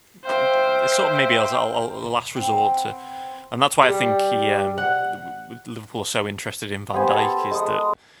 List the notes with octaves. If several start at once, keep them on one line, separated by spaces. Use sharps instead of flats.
C5 E5 F5 G5
B3 C4
G3
F#5
B3 G4 C5 G#5
A4
G#3 D#6